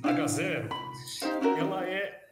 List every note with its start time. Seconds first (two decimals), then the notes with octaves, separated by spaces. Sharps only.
0.04 D4 E4 F5
0.71 B5
1.22 D#4 G4 C5 F5
1.41 C#4 E4 F#4 A#4
1.60 D4 D#4